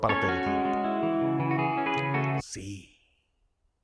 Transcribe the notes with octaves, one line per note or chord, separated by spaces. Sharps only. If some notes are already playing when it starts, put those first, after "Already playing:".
C#4 A4 C#5
C#4 F#4
G#3
G#3
E4
E3
C#3
E3
F#4
E3 G#4
C#4
G#4 B4
C#3
A3 F#4 A4